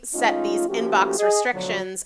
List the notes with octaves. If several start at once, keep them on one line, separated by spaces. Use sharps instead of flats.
F3 G#3 A3 C#4 D#4 F4
F3 A3 A#3 C#4 F#4 G4
G#4 D#5
D2 B2 D3 F3 F#3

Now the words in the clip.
set these inbox restrictions